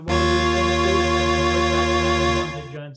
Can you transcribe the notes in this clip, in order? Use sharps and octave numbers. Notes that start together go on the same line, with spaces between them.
D#2 F4 C#5